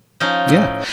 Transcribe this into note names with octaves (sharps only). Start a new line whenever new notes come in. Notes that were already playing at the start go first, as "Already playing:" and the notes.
F3 C#4 D#4
A2